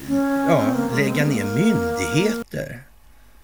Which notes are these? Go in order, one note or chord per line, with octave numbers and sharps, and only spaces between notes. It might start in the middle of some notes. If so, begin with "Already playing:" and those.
C#4
C4
A#3
G#3
C4
A#3
G#3
A#3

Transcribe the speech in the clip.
ja, lägga ner myndigheter.